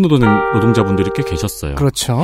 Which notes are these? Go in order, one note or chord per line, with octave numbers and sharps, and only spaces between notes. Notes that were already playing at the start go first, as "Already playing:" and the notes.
G4 A#4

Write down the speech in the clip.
노동, 노동자분들이 꽤 계셨어요. 그렇죠.